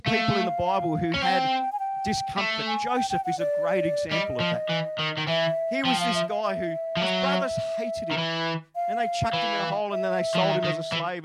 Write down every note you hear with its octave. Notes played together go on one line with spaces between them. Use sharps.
A3 F5
C#4
C4 G5
G#5
G5
A3
G#5
G5
G5
F#5
D5
G3 D#5
F3
E3
D#3
D#3
E3 E5
F3 G5
F5
E5
F5
E5
F3
F#3
D#3
E3
F5
E3
E5
F3
E3
D#3
D#3
E3